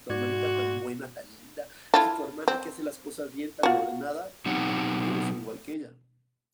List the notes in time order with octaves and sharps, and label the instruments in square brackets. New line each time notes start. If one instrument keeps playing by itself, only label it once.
[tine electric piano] G#2 D5 G#6 [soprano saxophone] F#4
[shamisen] E4 F4 A4
C4
F4 F#4
[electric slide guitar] B2 F#3 C4 D#4 G4 F#5